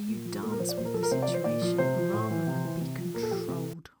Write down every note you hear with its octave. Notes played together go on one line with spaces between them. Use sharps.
A#2
F3
A#2 A4
A#4
F3 C5
D5
A#2 C5
A#4
F3 A4
A#4
C3 C5
D5
F3
C5
A#2 D5
F3
C3 C5
F3
A2
E3
C3
E3
C3
F3
A#2 A#4
A4
F3 G4
A4
C3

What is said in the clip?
you dance with the situation rather than be controlled